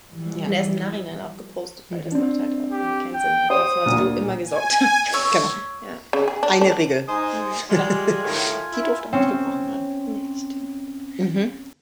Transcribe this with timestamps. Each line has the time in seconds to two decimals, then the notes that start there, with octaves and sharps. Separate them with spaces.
0.12 E3 F3 G3
2.12 C4 D4
2.72 G4
3.14 G5
3.50 C5 D#6
3.86 D2 A#2
4.46 G#5
5.13 C#5 C#6 E6
6.13 C#3
6.28 G#4
6.43 D4
6.61 D4
7.08 G#3 D#4 C5 G#5 D#6
7.69 G3 G#3 F4 G#5
8.23 A2 D#3
8.72 E4
9.13 C4 C#4